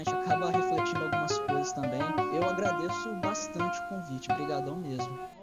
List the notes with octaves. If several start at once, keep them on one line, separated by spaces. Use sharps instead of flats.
F#4
F#4
F#4
F4
F4
F4
G#4
F#4
D4
D#4
F#4
F4
F4
F4
D#4
F4
F#4
F#4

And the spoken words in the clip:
A gente acaba refletindo algumas coisas também. Eu agradeço bastante o convite. Brigadão mesmo.